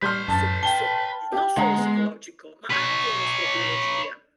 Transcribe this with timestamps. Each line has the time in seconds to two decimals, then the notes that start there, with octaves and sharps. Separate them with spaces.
0.03 G3 B4 C6 F6 G6
0.28 F#2 A5 A6
0.63 G5 A5 G7
1.32 G4
1.57 D3 G#3 F#5 A#5
1.78 B3
2.71 B4 C#5